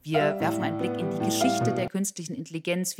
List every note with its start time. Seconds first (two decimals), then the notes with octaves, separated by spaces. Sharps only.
0.14 F5
0.20 G3 E5
0.40 A2
0.60 A2
0.80 B3
1.00 G3
1.20 A2
1.41 G3 F5
1.61 B2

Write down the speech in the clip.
Wir werfen einen Blick in die Geschichte der künstlichen Intelligenz.